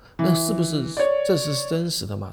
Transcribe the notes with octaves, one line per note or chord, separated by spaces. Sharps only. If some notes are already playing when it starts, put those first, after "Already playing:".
E3
C#5 D5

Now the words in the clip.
那是不是这是真实的吗？